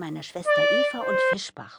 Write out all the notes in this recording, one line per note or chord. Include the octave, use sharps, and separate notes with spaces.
D5
C5